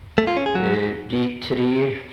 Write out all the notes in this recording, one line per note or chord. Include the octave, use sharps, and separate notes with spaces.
A3
F4
C#4
G#4
F#3